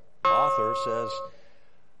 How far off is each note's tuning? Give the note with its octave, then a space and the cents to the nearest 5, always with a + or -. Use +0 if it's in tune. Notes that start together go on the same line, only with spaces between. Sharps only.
C#5 -35 C#6 -45 E6 -40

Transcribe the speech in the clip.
author, says,